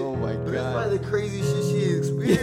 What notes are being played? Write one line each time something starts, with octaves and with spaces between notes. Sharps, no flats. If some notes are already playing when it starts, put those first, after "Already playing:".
E2 B2 F#3
C#3 F3 A#3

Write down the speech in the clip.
Oh my god. But this is probably the crazy shit she experienced.